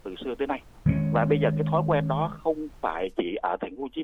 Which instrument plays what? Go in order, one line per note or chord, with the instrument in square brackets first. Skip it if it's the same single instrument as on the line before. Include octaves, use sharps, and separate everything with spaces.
[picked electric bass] D#3 G#3 A3 C#4